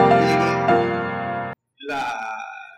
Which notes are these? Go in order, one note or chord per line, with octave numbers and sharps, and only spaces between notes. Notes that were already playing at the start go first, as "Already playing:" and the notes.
Already playing: F2 C3 G3 A#3 F5
F5
G2 F3 A#3 F5